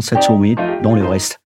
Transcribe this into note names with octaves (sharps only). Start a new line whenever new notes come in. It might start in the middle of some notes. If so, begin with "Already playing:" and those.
C4 D#4 G4 D5
F3 A3 D#4 F4
G4
G4
F4
D4 D#4 A4 C5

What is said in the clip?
sept sommets, dont l'Everest.